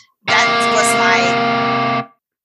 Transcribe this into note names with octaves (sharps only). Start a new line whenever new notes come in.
C3 A#3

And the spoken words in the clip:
that was my